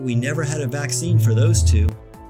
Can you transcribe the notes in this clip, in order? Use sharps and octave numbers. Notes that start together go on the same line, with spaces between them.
B2
A2
E2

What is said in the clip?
we never had a vaccine for those two.